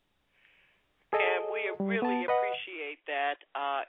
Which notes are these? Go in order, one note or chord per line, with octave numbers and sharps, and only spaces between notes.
G#4 A4 D#5
G3
B3 A5
B4 D#5 F#5